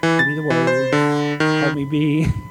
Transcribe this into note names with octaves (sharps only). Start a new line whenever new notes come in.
E3
A6
E3
C5
D3
D#3